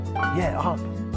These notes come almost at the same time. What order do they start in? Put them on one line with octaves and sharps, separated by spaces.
G5 C#6 F#6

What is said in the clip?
Yeah, Ar-